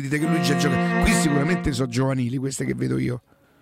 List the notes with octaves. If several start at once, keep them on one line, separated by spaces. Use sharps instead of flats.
F3 A#3